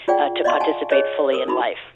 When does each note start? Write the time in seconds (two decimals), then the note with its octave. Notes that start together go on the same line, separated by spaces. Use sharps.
0.08 F4 G#4 D5 F#5 G5
0.44 D5 D#5 F5 F#5 C6 C#6
0.60 F#5 G#5 A5
0.90 G#4 C#5 D#5
1.33 A#4 D#6
1.48 D#4 E4 F#4 B5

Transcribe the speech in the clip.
uh, to participate fully in life.